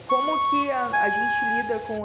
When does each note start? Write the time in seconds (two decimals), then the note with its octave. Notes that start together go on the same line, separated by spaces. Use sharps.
0.10 C#6
0.93 G#5